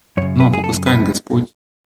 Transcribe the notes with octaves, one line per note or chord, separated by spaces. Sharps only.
F#2 C#3 C#5
B4
G#4
A4
B4